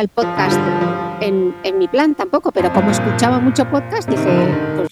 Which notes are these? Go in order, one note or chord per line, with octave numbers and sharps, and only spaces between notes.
F3
D3
G3
F3
F3
F3
F2
G2
A#2
C3
D#3
D3
D3
D#3